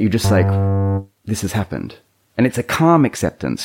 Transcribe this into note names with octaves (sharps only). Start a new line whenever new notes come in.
G2